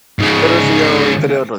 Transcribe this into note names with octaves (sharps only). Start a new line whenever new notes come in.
G#2 C#3